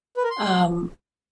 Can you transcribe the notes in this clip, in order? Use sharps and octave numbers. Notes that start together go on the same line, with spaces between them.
B4
A#4
C6